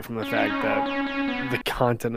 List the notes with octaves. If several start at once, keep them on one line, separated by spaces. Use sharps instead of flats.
C#4
D#4
C#4
B3
C#4
C#4
C#4
B3